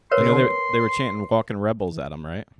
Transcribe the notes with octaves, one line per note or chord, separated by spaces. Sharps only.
A#4 B4 C#5 C6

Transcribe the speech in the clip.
I know they they were chanting "Walking Rebels" at him, right?